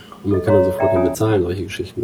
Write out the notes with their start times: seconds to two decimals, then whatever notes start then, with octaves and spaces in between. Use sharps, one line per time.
0.12 D6
0.31 A4 D#5
0.46 G#4 C#5 F5 A#5 C6
0.79 D5 E5 G5 A#5
0.96 C#4 F4 G#5 D#6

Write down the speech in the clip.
und man kann dann sofort dann bezahlen, solche Geschichten.